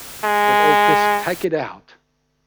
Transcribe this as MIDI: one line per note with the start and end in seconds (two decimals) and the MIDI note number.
0.25 1.21 56